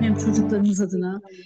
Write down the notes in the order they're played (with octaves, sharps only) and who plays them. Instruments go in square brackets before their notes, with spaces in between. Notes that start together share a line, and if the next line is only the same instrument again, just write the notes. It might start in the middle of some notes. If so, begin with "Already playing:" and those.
Already playing: [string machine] G2 D3 A3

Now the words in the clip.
Hem çocuklarımız adına